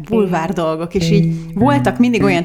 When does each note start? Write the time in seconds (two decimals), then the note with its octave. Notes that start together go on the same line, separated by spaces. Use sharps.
0.13 F#3
1.01 E3
1.61 B2
2.20 C#3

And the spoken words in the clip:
bulvár dolgok, és így voltak mindig olyan